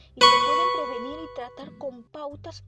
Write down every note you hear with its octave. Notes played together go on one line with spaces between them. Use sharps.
B4 C#6